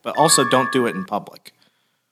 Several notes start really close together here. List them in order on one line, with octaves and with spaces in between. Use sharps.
A6 C#6 D6 G#6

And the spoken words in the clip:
But also don't do it in public,